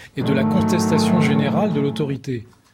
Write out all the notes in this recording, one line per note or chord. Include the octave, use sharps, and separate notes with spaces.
G#2 B2 D#3 E3 F#3 A3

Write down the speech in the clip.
et de la contestation générale de l'autorité.